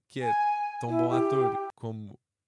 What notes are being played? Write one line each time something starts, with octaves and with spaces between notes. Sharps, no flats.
G#5
E4
G4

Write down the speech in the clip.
que é tão bom ator como